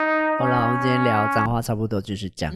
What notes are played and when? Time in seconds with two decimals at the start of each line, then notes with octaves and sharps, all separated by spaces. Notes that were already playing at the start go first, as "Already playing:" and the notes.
Already playing: D#4
0.39 C#4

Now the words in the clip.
好啦，我们今天聊脏话，差不多就是这样。